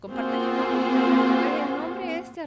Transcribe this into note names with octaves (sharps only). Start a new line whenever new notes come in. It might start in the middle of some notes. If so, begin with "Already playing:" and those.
A#3 C4 F4 F#4 G#4 C5